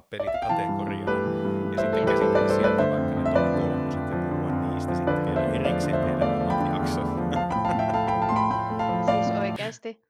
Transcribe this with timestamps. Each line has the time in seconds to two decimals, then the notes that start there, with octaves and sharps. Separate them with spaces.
0.20 D5
0.27 E5
0.34 F5
0.42 G5
0.49 E3 F5 A5
0.69 G2
0.88 G2
1.07 A3 G4 B4
1.26 E3
1.45 G2
1.64 G2
1.78 C5 E5
1.83 A3
1.93 A4
2.02 E3 G4 B4
2.21 G2 A4 C5
2.35 B4 D5
2.40 G2
2.50 A4 C5
2.59 A3 B4 D5
2.78 D3 C5 E5
2.98 F2
3.17 F2
3.26 E5
3.35 F3 B4 D5
3.54 D3
3.74 F2
3.93 F2
4.12 F3
4.31 D3
4.50 F2
4.69 F2
4.88 F3
5.07 D3 B4 D5
5.27 E2
5.36 C5 E5
5.46 A3
5.64 F3 D5 F5
5.84 D3
5.93 C5 E5
6.03 E2
6.21 A3 D5 F5
6.41 F3
6.50 G5 B5
6.60 D3
6.79 E2
6.98 A3
7.17 F3
7.36 F3 F5 A5
7.50 G5 B5
7.55 A2
7.65 F5 A5
7.75 A2 E5 G5
7.93 A3 F5 A5
8.07 G5 B5
8.13 F3
8.22 F5 A5
8.29 C6
8.32 A2 G5 B5
8.51 A2 G5 B5
8.70 A3
8.79 F5 A5
8.89 F3
9.08 A2 D5 F5
9.27 A2